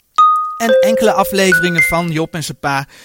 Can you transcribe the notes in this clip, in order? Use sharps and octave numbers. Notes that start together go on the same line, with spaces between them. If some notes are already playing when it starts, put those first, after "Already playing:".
D#6
C5
F#6
C7